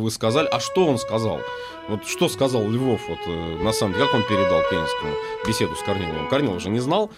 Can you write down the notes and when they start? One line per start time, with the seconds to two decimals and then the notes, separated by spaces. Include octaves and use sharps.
0.24 C#5
0.61 C#5
1.36 B4
1.72 E4
2.09 F#4
2.45 F#4
2.82 G#4
3.56 A4
3.93 B4
4.29 C#5
4.67 B4
5.03 A4
5.40 B4
5.77 G#4
6.14 B3
6.51 A3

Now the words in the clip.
вы сказали, а что он сказал? Вот что сказал Львов, вот на самом деле, как он передал Керенскому беседу с Корниловым? Корнилов же не знал,